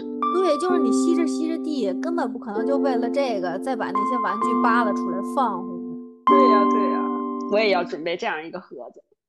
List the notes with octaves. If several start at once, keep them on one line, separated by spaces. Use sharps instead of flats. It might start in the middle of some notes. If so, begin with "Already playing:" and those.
Already playing: B3 D4 A4
D6
C4 G4
C4 F4 A4
C6
D6
B3 F4 A4 C6
B3 D4 G4 C6